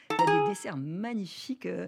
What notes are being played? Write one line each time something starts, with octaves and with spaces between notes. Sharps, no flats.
A4
A#5
G#4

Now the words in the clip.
Il y a des desserts magnifiques.